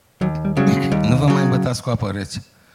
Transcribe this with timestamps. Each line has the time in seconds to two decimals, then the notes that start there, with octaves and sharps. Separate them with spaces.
0.21 D#2 F#3
0.45 G3
0.57 C#3 F#3 G3
0.68 G#3
0.92 D#2 G3
1.28 C#3 F#3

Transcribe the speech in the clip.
nu vă mai îmbătați cu apă rece.